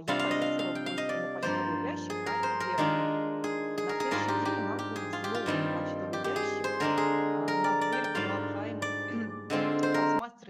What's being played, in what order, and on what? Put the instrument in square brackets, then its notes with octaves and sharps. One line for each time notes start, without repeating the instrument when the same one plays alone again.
[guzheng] C3 G3 D4 F4 F5
F5
D#5
F5
F5
G5
F5
D#5
D5
G2 F3 A#3 C5
G#4
A#4
C5
A#4
D#3 G#3 D4 F4
G#4
G#4
A#4
G#4
G#2 G3 D4 F4 A#4
G4
G4
G4
G#4
F4
G4
F4
G2 D#3 G3 C4
G4
G4
G#4
C5
D3 G#3 D4 A#4
G#4
A#4
D5
D5
G5
G5
G#2 G3 D4 F4 F5
D5
D3 G#3 C4 F4
C5
A#4